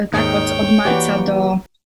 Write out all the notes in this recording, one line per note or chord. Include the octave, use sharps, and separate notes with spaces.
D#2 G#2 D#3 D#4 C#5 G5
E3 A#3 F#4 G4 B4 D5 F#5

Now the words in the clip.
tak, od, od marca do